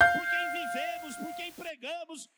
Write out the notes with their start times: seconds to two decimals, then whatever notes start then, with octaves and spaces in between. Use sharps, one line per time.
0.01 F5 G6